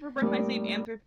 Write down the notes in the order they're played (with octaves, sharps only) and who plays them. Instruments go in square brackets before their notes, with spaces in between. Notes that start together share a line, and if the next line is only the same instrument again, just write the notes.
[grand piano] C4
[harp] A2 A3 D#4 A#4 D5 [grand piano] G3 A#3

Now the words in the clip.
for Birth by Sleep and for